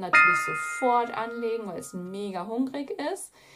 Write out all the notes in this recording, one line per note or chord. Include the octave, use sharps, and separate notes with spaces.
D#6 F6 A6 A#6 C7 D#7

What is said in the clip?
natürlich sofort anlegen, weil es mega hungrig ist.